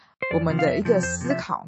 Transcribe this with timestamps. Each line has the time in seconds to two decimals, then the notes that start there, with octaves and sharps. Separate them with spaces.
0.22 C5
0.31 F2 D5
0.49 C3 F3
0.59 F5
0.67 F2 E5
0.85 C3 F3
1.03 F2 C5
1.21 C3 F3
1.30 E5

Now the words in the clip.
我们的一个思考。